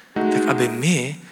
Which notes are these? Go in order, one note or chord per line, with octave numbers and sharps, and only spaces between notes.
G#3 A3 D#4 F#4